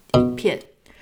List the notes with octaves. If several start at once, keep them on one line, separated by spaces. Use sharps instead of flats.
B2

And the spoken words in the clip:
影片。